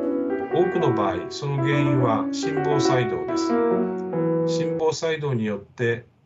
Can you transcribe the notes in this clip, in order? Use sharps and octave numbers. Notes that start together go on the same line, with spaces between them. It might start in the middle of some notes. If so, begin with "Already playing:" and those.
Already playing: B3 C#4 D4 E4 F#4
G4
G4
F#4
G4
F#4
E4
F#4
E4
D4
D4
C#4
G4
F#4
E4
F#4
E4
A#3
F#3
E3